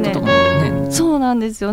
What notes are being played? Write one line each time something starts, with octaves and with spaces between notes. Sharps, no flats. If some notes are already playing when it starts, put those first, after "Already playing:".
Already playing: F3 C#4
F#2 C#5
C#3